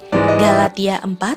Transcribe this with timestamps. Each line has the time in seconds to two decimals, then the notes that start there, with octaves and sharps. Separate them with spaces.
0.12 G#2 E3 G#3 D5
0.28 D#5
0.44 E5